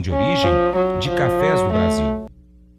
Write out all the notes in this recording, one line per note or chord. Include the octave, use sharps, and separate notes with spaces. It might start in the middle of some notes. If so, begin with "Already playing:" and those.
C#4
F3
F#3
F3
F#3
A3